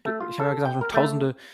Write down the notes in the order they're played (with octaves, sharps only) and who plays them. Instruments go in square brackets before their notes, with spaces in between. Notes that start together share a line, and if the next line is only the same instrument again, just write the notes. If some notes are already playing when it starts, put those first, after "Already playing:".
[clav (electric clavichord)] A3
F4
A4
G5
A#4
A3